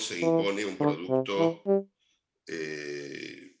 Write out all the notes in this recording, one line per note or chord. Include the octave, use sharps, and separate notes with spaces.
E3
D3
C3
E3
G3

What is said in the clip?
se impone un producto eh,